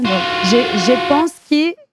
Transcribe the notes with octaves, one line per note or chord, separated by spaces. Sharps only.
F4 F#4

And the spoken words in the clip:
Donc, je pense que